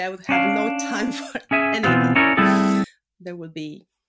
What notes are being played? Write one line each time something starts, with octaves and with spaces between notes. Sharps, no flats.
C#4 D4 F5
C#4 G#4 E5 G#5
B2 E3 B3 C4 F4
C#4 E4 A#4 C#5 D5
G3 A3 C4 E4 G#4 A4